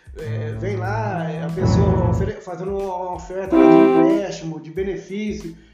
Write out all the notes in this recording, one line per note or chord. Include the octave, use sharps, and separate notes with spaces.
A2
E3
B1 F2 A2 E3 F#3
C4 E4 G4
E4